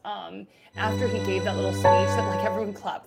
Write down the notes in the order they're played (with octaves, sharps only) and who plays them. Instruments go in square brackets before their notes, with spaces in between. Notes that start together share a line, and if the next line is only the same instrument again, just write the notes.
[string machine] G2 B4 B6
[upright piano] C#5 A5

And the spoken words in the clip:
um, after he gave that little speech that like everyone clapped